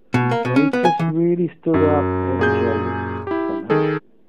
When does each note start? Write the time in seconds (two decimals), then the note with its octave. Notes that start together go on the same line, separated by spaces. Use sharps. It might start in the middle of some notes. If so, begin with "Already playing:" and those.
0.14 B2
0.31 A#3
0.45 B2
0.56 C#4
0.73 B3
0.85 G#5
0.99 E3
1.74 F#2
2.39 A#2 G#4 G6
3.27 E4 G4
3.70 D#3 G#4 A4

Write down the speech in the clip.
they just really stood out head and shoulders somehow.